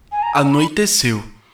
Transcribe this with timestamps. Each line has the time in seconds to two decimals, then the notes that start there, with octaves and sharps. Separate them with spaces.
0.12 G#5
0.23 A#5
0.52 B5